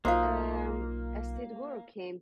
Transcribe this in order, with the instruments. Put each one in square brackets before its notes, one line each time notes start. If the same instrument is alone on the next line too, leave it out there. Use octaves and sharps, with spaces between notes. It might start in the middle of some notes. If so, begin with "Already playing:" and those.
[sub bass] B1 [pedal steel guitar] A#3 [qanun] D#4 F4 [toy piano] F#4 C5 F5